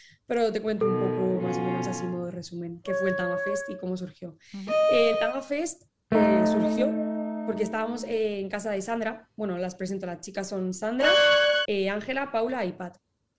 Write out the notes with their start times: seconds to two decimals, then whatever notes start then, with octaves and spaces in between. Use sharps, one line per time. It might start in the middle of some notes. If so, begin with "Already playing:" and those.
0.81 B2 D#3 A4
1.37 B2 C#4 F4
2.87 C#5
4.69 D#5
6.12 A3 D#4
11.01 D5 C#6 F#6 G#6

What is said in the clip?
pero te cuento un poco más o menos así modo de resumen qué fue el Tanga Fest y cómo surgió. Eh, el Tanga Fest eh, surgió porque estábamos en casa de Sandra, bueno, las presento, las chicas son Sandra, eh, Ángela, Paula y Pat.